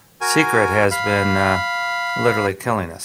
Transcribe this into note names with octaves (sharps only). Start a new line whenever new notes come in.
F#4 A#4 G#5
F5 B5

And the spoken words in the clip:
secret has been uh, literally killing us.